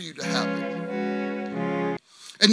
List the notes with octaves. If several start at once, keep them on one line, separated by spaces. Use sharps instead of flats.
F3 G#3 C#4 F4 B4
G#3 C#4 F#4 B4
C#3 F3 G#3 C#4 F4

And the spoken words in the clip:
you to happen. And